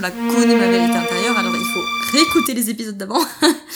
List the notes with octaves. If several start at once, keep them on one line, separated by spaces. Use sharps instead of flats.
A#3
D6